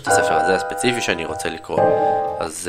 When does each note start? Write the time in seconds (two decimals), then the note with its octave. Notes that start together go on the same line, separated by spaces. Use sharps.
0.07 B4 D#5 F5 G5 F6 F#6
1.77 A4 C5 D5 D#5 G5 G#5